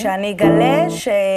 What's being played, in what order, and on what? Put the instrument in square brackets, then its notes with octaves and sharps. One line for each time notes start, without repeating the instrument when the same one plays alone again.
[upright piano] E3 A3 D4 E4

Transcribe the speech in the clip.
שאני אגלה ש...